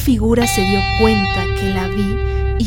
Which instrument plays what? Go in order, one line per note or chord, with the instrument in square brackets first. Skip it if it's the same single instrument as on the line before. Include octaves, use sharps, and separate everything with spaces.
[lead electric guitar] G4 G5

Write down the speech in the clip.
figura se dio cuenta que la vi y